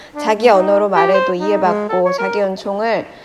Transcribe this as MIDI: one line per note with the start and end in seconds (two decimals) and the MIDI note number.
0.15 0.30 62
0.37 0.51 57
0.54 0.81 63
0.95 1.13 67
1.14 1.29 72
1.39 1.63 63
1.64 1.86 56
1.89 1.99 69
2.05 2.15 73
2.19 2.38 70